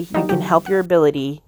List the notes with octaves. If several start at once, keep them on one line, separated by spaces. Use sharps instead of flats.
F#3 G3 A#3 D#4
D3 F#3 G4
F#5